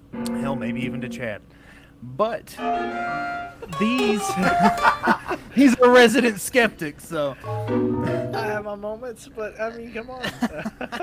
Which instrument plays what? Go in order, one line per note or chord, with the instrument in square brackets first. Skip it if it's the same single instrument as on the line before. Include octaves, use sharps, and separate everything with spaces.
[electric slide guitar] F#3 A#3 B4 C5 A5
[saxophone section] F2 D4 D#5 [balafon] B3 A4 F5
[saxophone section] C#3 A#4 [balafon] A#3 F4 G#4
[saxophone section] C3 G3 F5 [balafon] C#5
[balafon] D#3 D4
[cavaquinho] C#5
G#4
G4
F5
D5
[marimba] A2 D#5 G#5
A#3 B3 D4 F#4 G4 B4
F#2 B2
F4 B4 D#5 E5
G4 G#4 G5